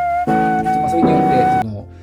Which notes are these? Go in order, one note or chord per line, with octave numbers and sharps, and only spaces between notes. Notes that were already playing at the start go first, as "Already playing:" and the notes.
Already playing: F5
E3 A3 C#4 F#5
F#5
F#2 D#3 G3 B3 E4